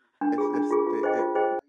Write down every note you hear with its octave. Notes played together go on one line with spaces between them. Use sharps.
D4
F4 G#4
D4
F4 G#4
F4
G#4 C5 D#5 G5
F4
G#4 C5 D#5 G5